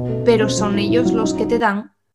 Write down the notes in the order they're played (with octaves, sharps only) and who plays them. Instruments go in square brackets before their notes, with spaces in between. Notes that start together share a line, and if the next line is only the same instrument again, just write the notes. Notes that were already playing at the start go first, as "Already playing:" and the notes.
Already playing: [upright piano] B2
A3
B2
C4
F#3
A2
A2
F#3
D#4
D#4